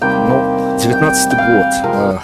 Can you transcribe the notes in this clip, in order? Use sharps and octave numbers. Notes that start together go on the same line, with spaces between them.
C3 D#3 G3 A#3 G5
G5
G5
F5
C3 F3 G#3 A#4